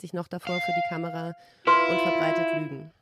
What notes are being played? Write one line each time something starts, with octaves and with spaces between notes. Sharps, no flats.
F5
E4 F4 B4 C6